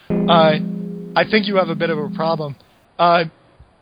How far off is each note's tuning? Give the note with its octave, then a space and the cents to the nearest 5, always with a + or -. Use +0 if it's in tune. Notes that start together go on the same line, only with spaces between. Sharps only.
F3 +0 G#3 -25 B3 +40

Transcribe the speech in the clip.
Uh, I think you have a bit of a problem. Uh,